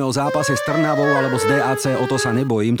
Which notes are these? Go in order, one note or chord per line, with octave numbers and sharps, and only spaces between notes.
C5
C#5
D5
D#5
E5
D#5
C#5
B4
A#4
A4
G#4
G4
G#4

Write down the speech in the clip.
o zápase s Trnavou alebo s DAC, o to sa nebojím,